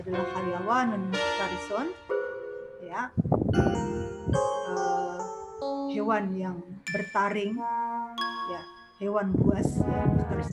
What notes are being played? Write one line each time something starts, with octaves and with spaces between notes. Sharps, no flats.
F4 F#4 C5
D4 A#4
F4 G#4 B4 C5
E2 G#2 F3 G4 F5 F#6
A#4
G#4 C5 C#5 G6
G4
A4
C#4
A6 D7
A#3
F4 C#6 G#6
G#3 B3
D#2 A#3